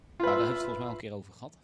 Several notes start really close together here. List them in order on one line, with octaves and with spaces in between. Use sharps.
F4 B4 E5